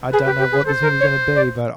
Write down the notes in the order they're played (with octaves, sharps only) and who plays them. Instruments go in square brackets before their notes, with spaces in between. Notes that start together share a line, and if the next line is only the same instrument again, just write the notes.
[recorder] G#4 [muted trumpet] B4
[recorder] G4
G4
G#4
[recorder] A4 [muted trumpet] C5
[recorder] A#4
C#5
D5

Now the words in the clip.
I don't know what this movie's going to be, but